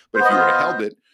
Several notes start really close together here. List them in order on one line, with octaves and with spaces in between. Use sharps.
C5 B3 D#5 F4